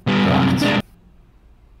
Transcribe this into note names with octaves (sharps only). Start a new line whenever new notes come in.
G3 B3
F#2 C3
G#3 D4